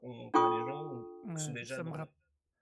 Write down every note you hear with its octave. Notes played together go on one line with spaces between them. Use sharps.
D4 F4 A4 G5 C#6 D#6